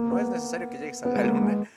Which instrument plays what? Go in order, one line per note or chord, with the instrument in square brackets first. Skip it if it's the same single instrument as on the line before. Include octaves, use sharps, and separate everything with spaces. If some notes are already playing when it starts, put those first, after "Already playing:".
Already playing: [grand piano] A#3
B3
B3
G#3
A#3
G#3